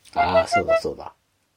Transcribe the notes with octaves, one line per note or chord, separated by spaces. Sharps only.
F5
E5
F5
E5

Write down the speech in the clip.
ああ、そうだそうだ。